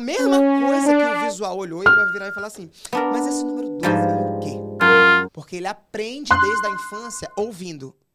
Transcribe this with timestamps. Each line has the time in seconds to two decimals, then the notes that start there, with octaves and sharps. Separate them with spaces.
0.20 C#4
0.86 D4
1.86 F6
2.93 B3 D4 A#4
3.83 G#2 F3 G3
4.81 F#2 F4
6.31 C6 F#6